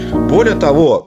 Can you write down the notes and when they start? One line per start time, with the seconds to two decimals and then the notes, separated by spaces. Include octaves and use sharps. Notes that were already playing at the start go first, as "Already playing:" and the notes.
Already playing: A#1 A#2 A#3 D#4 F#4
0.12 A#1 A#2 A#3 D#4 F#4